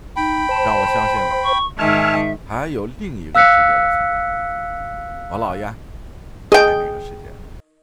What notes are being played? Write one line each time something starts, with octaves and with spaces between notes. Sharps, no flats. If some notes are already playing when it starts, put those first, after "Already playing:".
D#4 G5 B5
C5 A5
C#6
G#2 D#3 E5 G#5 A5 E6 F6
F5 E6 F#6 B6 C#7
G#4 D#5 G5